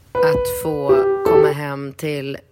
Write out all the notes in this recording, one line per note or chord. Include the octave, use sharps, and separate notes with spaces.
B4
G4
A4
G4